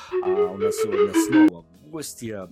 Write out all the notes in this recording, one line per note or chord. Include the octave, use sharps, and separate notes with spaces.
F#4
F#4
G#4
A4
A4
F#4
G#4
E4
D#4